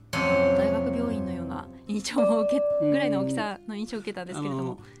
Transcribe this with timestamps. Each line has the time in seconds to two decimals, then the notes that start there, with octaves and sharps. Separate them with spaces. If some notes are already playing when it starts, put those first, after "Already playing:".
0.13 F2 C3 F#3 C#4 C#5 C6
2.18 D5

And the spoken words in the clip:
あの大学病院のような印象も受けぐらいの大きさの印象を受けたんですけれども、